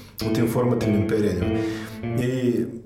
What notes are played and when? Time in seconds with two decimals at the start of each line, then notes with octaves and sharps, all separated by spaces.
0.21 A2 A3
0.52 A#3
0.82 A2 A3
1.13 G#3
1.42 A2 A#3
1.73 A3
2.03 A#2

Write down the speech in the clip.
u tim formativnim periodima. I